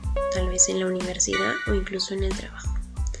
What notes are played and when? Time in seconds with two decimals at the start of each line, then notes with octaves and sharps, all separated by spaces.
0.16 C#5
1.33 D6 F#6 A#6 B6 C#7